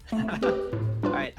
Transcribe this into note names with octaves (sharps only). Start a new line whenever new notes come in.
A3
C4 G4 B4
A2
G3 D4 F4 B4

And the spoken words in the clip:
All right.